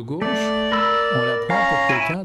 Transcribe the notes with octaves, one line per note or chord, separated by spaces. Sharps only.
A3 D5
A#4 B5 E6
C#4 F5 A#5
E4 G#5